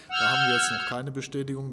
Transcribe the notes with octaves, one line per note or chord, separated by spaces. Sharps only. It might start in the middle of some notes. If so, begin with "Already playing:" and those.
F#5 E6 F6 G6 G#6